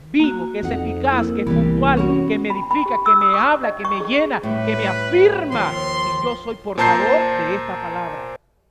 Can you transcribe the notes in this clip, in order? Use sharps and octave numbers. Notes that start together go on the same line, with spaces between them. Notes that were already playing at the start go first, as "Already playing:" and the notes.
A#3 F#4
F2 D#4 F#5
A#3 E4
C2 E3 G3 B3 G4
B3 C#4 F#4 C#5
B5
B5
G4
E6
D#6
C#6
D#5
C#6
G#4
A2 G3 B4
D#2 F3 C6
A#2 C5 A5 A#5 G6 C7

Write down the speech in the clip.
vivo, que es eficaz, que es puntual, que me edifica, que me habla, que me llena, que me afirma. Y yo soy portador de esta palabra.